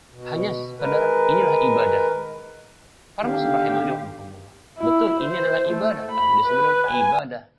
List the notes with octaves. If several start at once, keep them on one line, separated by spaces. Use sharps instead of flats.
B2
D#3 G#3 A#4 B4
D3 D#3 B3 D#4 G4 F5
E4
C5
A3
B5
B4
G#5